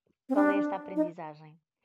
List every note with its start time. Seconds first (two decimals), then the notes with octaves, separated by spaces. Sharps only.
0.29 C4
0.35 D4
0.96 D#4